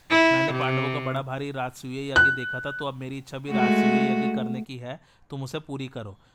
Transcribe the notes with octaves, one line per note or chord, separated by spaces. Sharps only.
E4
C3
F#6
G#3 A3 F#4